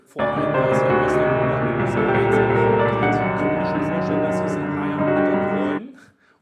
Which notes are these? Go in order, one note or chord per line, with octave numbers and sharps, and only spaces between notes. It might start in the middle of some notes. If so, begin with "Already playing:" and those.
D2 D5
D#3
C3 C5
D2
D2 F#4
D#3
D#4
C3
D2
A#2
C2
A#2 A4
G4
C2
A#2 A4
C2
A#4
A#2
D5
C2
D#3 F#5
F#2
D#3
F#2
D#3
F#2
D#3
F#2
D3
G2
D3
G2 D#4
F#4
D3 G4
G2
D3